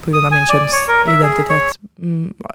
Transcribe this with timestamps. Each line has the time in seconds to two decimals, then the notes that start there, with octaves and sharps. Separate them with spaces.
0.13 D#6
0.31 G#5
0.49 D5
0.73 C#5
0.88 A#4
1.07 E5
1.22 G#4
1.49 C#5